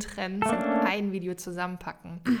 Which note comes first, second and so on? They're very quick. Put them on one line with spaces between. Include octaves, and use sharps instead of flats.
A4 A3 A#3 D4 C#4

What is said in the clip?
Trends in ein Video zusammenpacken.